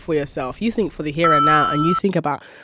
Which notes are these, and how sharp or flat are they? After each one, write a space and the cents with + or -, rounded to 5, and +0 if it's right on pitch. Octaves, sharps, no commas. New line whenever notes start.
E6 +10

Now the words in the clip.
for yourself, you think for the here and now, and you think about,